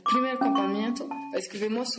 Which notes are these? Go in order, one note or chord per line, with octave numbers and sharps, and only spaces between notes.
D6
C#4
C#6
A5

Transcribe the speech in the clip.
primer acompañamiento, escribimos